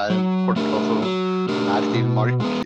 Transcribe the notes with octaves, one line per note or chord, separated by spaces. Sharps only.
F#3
A3 D4 G4 A#4
F#3
A3 D4 G4 A#4
B2
G#3 B3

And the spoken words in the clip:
er en kort, altså nær til mark,